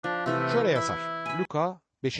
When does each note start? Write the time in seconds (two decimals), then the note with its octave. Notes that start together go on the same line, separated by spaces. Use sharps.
0.04 F3 D4
0.26 C3 E3 A3 E5
0.51 B4
0.76 E4 E5
1.26 G#5 B5